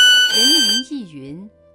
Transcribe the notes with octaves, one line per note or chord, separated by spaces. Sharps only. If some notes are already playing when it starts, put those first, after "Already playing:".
Already playing: F#6
G6